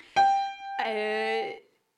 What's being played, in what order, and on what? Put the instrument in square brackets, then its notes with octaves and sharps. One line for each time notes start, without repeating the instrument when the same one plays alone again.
[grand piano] G5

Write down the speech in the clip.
Euh,